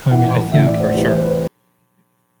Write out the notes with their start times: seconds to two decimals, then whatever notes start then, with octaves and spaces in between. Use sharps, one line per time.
0.11 A1 A2 E3 F#5
0.52 A1 A2 E3 E5
0.67 D5
0.80 C5
0.94 C2 C3 E3 B4
1.08 C5
1.22 B4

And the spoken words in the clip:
I mean, I Oh think yeah, for sure.